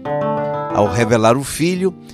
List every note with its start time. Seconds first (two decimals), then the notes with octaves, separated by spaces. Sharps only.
0.05 D3
0.21 A3
0.37 D4
0.54 E4
0.70 E3
0.86 B3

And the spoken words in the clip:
Ao revelar o Filho,